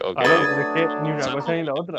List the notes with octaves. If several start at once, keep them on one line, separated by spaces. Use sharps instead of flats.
F#3 A3 D4 B4 D#6 G#6 A6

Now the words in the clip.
O que Claro, pero es que ni una cosa ni la otra.